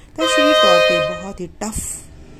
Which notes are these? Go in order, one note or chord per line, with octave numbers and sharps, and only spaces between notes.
C5 D#5